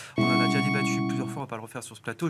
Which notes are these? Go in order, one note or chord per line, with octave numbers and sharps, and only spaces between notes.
B2 G3 G#3 C#4 E4 F#5 C#6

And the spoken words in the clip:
On en a déjà débattu plusieurs fois, on va pas le refaire sur ce plateau.